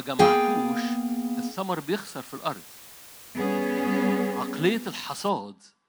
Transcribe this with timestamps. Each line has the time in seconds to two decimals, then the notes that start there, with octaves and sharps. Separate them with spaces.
0.19 A#3 B3 G#4 F5 G5
3.36 G3 B3 C#4 G#4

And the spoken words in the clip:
جمعتوش الثمر بيخسر في الأرض. عقلية الحصاد